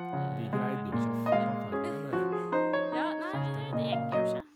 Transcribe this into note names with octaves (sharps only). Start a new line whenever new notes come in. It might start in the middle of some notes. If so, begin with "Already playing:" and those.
Already playing: F3 F#5
C#3
G#3
A#2
D#5
G#3 F5
C#4 G#4
F3 F#4
G#4
D#4 C5
C#5
D#4
C#3
A#2 D#5
F5
F#3 D#5